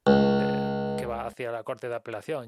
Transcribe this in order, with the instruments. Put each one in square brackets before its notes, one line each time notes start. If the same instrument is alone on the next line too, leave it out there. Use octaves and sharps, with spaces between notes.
[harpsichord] C#2